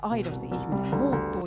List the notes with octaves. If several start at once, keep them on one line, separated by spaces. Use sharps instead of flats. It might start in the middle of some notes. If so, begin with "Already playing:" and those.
B2
C2
C2
G3
D2
D2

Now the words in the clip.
aidosti ihminen muuttuu